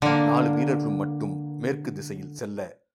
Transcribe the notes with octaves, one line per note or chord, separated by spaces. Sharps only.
D3 A#3